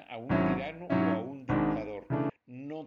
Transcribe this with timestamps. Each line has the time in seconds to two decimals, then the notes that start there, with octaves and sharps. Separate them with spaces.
0.29 G#1 G#2 F#3 C#4 E4
0.90 G#2 F#3 C#4 E4
1.49 G#1 G#2 G#3 D4
2.10 C#3 E3 A3 D4